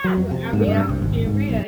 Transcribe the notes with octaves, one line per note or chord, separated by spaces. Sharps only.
F#3
F2
C3
G#2
G2
C2
G#1
G#2
B1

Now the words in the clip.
mean, I'm just being real.